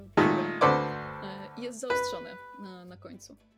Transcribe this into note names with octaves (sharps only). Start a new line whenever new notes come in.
A#2 D#3 G#3 A3
D2 D3 A4 B4 C5 D6
B4